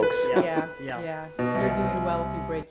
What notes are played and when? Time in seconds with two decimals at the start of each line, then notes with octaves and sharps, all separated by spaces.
0.03 B4
1.39 B2
1.55 C2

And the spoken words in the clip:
folks. Yeah. Yeah. Yeah. yeah. You're Yeah. doing well if you break